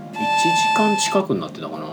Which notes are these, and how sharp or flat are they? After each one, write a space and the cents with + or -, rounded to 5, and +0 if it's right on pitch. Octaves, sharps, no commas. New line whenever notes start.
A5 -10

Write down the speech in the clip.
1時間近くになってたかな。